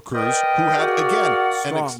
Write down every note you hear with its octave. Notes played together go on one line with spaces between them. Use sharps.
A#4 B4 D5 D#5 G5
F#4 G#4 A#4 D5 F5 F#5